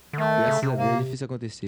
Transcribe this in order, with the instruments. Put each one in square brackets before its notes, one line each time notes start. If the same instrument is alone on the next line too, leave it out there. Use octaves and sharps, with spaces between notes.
[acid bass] D3
[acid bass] D#3 [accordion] A3
[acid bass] C#3
C3
[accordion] A#3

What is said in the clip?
Graças a Deus é difícil acontecer.